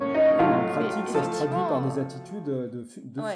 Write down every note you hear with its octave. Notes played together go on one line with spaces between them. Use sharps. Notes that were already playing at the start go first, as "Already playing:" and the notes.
Already playing: A2 A3 A#3 C#4 C#5
D#4 D#5
A2 F#3 A3 F4 F5
F3 A3 A4 A5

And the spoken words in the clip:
Ou... Oui, mais en pratique, ça se traduit par des attitudes de, de fuite.